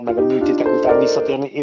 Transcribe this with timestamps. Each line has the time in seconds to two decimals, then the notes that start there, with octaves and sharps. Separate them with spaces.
0.09 F4
0.18 D#4 G4
0.41 D4 F4
0.66 A4 C5
0.84 D#5
0.89 A#4 D5